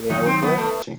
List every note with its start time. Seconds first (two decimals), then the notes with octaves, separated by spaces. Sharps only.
0.09 D#3 F#3 D#4
0.26 C4
0.42 B3
0.58 A3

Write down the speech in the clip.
de agua toda. Sí.